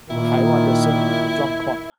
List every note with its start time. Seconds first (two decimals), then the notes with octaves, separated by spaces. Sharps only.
0.10 A#2 D#3 E4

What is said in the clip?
台湾的僧侣的状况，